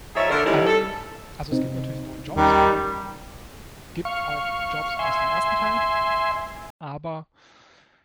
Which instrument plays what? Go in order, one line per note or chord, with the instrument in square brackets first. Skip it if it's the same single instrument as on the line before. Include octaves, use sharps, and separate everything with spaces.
[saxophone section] F3 D#4 G#4 C#5 E5
D3 A4 A#4
C3 G3 A3 C#4 D#4 E4
A4
[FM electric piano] C3 C4 D#4
[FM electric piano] D#2 C#4 F#6 [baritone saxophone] D#3 [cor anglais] G3
[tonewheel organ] F5 C#6
E5 G#5 C6